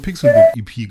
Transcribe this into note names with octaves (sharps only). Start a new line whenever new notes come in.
D5
E5